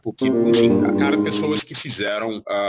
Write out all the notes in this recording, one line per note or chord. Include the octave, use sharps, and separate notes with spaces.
C3
A#2
A#2
A#2
G2
G#2
G2
G#2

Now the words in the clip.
Porque, enfim, cara, cara, pessoas que fizeram